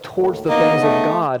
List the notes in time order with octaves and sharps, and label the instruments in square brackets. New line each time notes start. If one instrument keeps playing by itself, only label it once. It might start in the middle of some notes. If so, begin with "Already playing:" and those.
[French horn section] D#2 A2
[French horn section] C#3 B3 D#4 [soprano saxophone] A#3 [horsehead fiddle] D#5
[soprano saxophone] A3